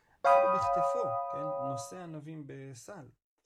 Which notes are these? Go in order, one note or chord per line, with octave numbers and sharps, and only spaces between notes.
C#5 F5 G5 B5 D#6